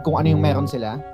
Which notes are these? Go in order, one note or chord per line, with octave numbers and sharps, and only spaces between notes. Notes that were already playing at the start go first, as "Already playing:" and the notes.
F#2
G#2
G2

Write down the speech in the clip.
kung ano yung meron sila.